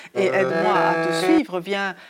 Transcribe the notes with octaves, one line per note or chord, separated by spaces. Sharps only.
B2
C3
C3
E3
F#3
E3
F#3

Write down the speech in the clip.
et aide-moi à te suivre, viens,